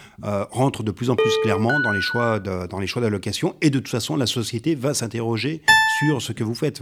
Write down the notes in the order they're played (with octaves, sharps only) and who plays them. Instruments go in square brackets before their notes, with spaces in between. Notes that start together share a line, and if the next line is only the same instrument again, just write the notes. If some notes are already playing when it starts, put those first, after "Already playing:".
[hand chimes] A4
F#6
[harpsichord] A5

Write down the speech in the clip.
rentrent de plus en plus clairement dans les choix dans les choix d'allocation. Et de toute façon, la société va s'interroger sur ce que vous faites.